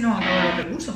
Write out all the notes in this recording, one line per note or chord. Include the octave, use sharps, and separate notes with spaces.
E2